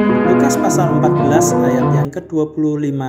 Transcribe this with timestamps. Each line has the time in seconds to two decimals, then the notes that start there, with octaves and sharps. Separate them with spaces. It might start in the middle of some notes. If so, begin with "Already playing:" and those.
Already playing: G#3 B3
0.09 B2
0.25 F4
0.41 B3
0.56 D#4
0.72 D3
0.88 D3
1.04 F3
1.19 A#2
1.35 F3
1.51 B3
1.66 B3
1.82 D3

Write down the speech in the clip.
Lukas pasal 14 ayat yang ke-25